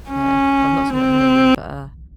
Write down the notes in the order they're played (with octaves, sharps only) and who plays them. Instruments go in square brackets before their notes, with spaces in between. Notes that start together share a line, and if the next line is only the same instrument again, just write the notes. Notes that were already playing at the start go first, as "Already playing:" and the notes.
[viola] C#4
C4